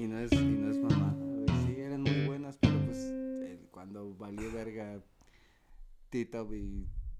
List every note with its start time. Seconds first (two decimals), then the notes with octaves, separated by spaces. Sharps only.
0.32 E2 C#3 C#4
0.90 G2 D3
1.48 E2 B2
2.05 G2 D3
2.63 G2 D3 C4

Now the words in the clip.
Y no es, y no es mamada, güey. Sí, eran muy buenas, pero pues el- cuando valió verga Tito y